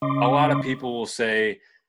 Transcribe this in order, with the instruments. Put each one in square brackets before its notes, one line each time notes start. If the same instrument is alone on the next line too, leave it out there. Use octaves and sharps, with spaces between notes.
[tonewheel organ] C#3 C#4 D#5 C6 D6